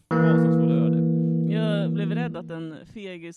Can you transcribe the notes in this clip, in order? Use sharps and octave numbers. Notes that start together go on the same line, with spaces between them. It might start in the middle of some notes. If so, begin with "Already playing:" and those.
E3 A#3